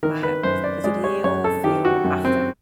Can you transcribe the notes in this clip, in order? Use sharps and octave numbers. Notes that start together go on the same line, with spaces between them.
D#3 A#4
B4
F#2 C5
D5
G#3 D5
C#5
F#2 C#5
A4
D#3 G4
F#4
F#2
C4